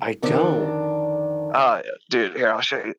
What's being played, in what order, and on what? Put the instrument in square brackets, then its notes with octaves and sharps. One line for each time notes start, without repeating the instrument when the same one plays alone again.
[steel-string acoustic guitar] F2 D3 D#3 D4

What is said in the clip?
I don't. Uh, dude, here I'll show you.